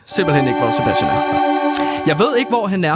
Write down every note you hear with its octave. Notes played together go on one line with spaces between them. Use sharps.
D4 F#4 G5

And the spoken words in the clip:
simpelthen ikke, hvor Sebastian er. Nej. Jeg ved ikke, hvor han er,